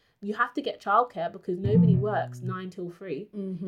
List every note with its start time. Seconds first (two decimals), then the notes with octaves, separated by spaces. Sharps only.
1.65 A#2
1.74 F3
1.84 C3
1.93 B2